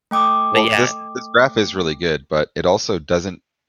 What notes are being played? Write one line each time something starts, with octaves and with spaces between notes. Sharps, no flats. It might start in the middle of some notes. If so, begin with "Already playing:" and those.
A3 G5 D6 D#6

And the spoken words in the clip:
But Well, yeah. this this graph is really good, but it also doesn't